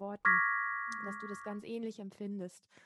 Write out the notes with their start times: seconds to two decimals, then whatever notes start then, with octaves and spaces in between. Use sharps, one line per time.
0.25 C#6 D6 F6 G#6 A#6 B6